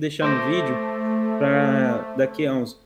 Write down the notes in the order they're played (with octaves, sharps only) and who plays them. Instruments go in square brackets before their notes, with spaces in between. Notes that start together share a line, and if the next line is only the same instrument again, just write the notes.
[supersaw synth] A3 [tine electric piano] C5 D6 A#6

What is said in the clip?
deixar no vídeo, para daqui a uns,